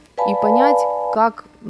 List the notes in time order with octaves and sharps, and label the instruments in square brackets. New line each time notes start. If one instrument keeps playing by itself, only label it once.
[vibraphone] B4 D5 F5 G#5 A5 B5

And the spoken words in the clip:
и понять, как,